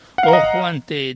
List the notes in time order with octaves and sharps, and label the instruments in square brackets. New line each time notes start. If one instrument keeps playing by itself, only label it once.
[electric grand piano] F#5
F5
A#5
D#5